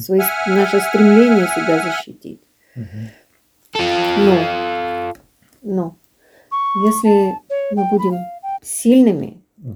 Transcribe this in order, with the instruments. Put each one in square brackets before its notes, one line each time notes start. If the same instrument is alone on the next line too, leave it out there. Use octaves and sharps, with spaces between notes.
[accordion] E5 F#5 G#5 F6
[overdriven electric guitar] F4 A4
[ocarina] C#6
A5
C#5
G5
B5
F5
G5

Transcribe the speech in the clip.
свои, наше стремление себя защитить. Мгм. Но, но, если мы будем сильными, Мгм.